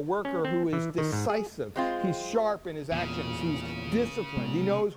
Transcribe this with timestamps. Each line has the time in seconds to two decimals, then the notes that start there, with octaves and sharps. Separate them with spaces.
0.25 C#4
0.45 C4
0.73 E3
0.98 D#3
1.13 G#2
1.30 G#4
1.76 G#3 C4 F4
2.92 E2 A#2 C#3
4.37 C3 G#3 B3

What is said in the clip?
worker who is decisive. He's sharp in his actions, he's disciplined, he knows